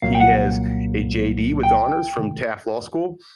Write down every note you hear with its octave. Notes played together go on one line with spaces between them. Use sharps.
C2 A#2 F#3 A#3 F5
G5
F#5
G5
C3 D#3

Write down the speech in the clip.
He has a JD with honors from Taft Law School